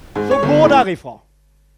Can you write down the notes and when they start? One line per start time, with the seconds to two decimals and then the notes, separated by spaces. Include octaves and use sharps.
0.16 G#2
0.31 C#5
0.43 G1
0.64 A2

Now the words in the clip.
Så gå derifra.